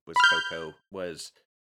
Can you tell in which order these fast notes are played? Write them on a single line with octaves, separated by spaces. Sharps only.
B5 F6 G6